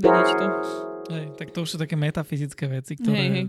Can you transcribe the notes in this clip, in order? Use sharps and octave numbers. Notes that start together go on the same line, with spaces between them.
E4 F#4 G#4 A#4 C5 C#5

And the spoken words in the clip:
vedieť to. Hej, tak to už sú také metafyzické veci, ktoré hej, hej.